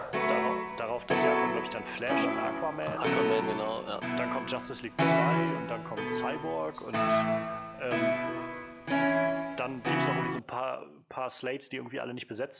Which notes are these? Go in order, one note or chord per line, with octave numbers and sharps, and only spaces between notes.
F#3 A3 F#4 B4
F#3 B3 E4 A4
A2 F#3 C#4 E4 B4
B2 F#3 C#4 A4
B2 F#3 B3 E4
E3 C#4 F#4 B4
B2 B3 A4
A2 E3 A3
B2 B3 E4 B4
E3 C#4 E4
C#3 E3 B3 F#4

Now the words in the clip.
Darauf, darauf das Jahr kommen, glaube ich, dann Flash und Aquaman. Aquaman, genau, ja. Dann kommt Justice League 2 und dann kommt Cyborg und ähm, dann gibt es noch irgendwie so ein paar, paar Slates, die irgendwie alle nicht besetzt